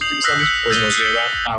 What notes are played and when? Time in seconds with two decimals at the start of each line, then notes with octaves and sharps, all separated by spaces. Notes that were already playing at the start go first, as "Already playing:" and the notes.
0.01 D#6 G6 C7 F7 F#7
0.24 D#6 E6 F#6 A#6 B6
0.39 E6 F#6 G6 B6 C#7 F#7
0.70 E6 G6 A6 D#7 F7 G7
0.94 C7